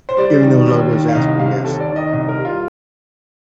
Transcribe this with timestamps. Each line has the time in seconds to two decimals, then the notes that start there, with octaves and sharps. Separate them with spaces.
0.09 C5
0.17 G3 D5
0.41 D#3
0.66 D#2
0.91 D#3
1.09 F5
1.15 C2 D#5
1.39 C3 F5
1.64 D#2 A4
1.80 D5
1.89 D#3
1.96 D#5
2.12 C2 D#5
2.28 A#4
2.38 G3
2.45 F4